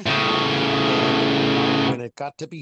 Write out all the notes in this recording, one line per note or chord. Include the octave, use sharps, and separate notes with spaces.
A2 C#3